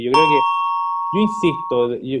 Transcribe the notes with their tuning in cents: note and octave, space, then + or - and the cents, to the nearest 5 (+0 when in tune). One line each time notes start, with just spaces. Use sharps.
A#5 +0 C#6 +0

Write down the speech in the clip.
Yo creo que, yo insisto,